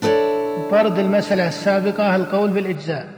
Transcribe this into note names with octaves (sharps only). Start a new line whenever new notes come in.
D4 E4 A4 B4 C#5 D5